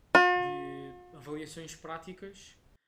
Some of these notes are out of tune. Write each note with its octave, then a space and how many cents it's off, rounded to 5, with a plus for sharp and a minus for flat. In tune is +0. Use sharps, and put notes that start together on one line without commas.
F4 +45